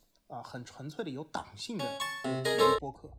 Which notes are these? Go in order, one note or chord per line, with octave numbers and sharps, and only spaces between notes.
C#4
A5 C#6
C3
G#4 A#4 D#5
C#4 D#4 A4 A#4 C5